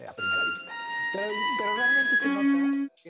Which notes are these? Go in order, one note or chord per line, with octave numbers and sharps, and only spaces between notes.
F6
A#5
B5
G#6
C#4